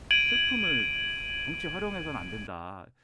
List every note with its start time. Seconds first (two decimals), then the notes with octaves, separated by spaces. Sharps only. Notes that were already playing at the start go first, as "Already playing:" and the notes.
0.11 G#6 D7 D#7 F#7